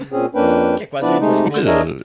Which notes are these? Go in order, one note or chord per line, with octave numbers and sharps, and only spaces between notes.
A#2 C4 C#4 G#4
F2 A#3 C#4 D4 B4 G5
F3 B3 D4 E4 B4 D5
C3 G#3 A3 D#4
D3
D4 G#4 A#4 C#5 D#5 E5